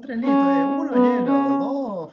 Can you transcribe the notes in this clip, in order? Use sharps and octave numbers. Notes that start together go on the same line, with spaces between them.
C#4
B3
C#4